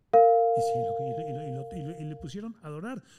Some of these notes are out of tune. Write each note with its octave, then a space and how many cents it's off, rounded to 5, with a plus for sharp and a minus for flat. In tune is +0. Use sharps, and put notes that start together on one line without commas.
A#4 -30 F5 +0